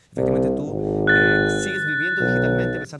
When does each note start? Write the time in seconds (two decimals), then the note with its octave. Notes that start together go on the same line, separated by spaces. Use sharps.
0.17 C2
0.67 G#1
1.07 F#6 A6
2.21 B1